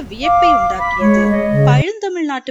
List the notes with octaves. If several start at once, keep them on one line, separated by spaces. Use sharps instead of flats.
F5 D6
B5
G#3 C#5
D#5
C#3